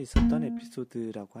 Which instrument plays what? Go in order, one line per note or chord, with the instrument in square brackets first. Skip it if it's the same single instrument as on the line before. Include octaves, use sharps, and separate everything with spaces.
[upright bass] A#3